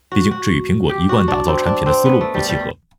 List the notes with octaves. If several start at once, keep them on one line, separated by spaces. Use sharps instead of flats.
F#4
F#4
G4
F#4
D4
C4
D4
C4
B3
A3
G3
G3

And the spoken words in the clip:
毕竟这与苹果一贯打造产品的思路不契合。